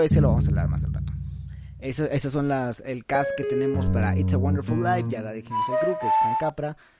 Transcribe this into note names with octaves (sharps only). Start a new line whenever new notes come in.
C2 F#2 D3 G#3
C#5
G#4
F#2
A#2
B5
D#5
A5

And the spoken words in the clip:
ese lo vamos a hablar más al rato. esas son las, el cast que tenemos para It's a Wonderful Life, ya la dijimos el crew, que es Frank Capra.